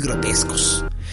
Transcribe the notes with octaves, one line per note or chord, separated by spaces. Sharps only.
E2 C3 D#3 G3 F6
F6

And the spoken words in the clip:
grotescos.